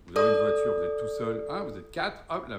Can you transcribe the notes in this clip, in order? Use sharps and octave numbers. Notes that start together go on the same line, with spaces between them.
A4 D5 D#6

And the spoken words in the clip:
Vous avez une voiture, vous êtes tout seul, un, vous êtes quatre, hop, la